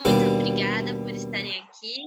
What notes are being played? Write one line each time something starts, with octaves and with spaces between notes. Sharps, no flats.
D#2 B2 G3 D4